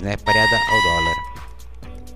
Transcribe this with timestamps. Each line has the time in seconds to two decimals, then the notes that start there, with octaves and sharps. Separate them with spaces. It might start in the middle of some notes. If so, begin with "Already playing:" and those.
0.27 A#5
0.70 B5